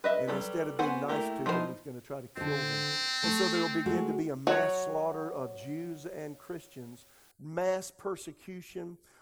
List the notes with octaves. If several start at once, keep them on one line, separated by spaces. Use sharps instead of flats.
B4 D#5 E5
F#3 G3 D#4 A4 B4
B3 F#4 C5 F#5 G#5
A3 A#3 E4 G4 A#4
F3 D#4 E4 G#4 C5
D3 C4 C5
A3
G#3 A3 F#4
F#3 F#4 C#5